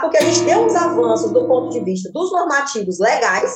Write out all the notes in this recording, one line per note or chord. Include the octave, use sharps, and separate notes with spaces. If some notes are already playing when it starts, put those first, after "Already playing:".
G2 A#2 D#3 E3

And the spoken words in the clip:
Porque a gente deu uns avanços do ponto de vista dos normativos legais,